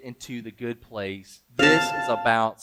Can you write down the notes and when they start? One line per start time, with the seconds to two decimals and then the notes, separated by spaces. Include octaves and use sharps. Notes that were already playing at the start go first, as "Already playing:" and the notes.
1.59 F5 A5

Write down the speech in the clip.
into the good place. This is about